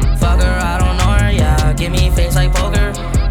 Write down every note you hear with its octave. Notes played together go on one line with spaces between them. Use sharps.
F#2
A2
F#2
F#2
A2
A2
A#2
C3
C3
D#3
C#3
D#3
C#3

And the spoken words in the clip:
Fuck her, I don't know her. Yeah, give me face like poker.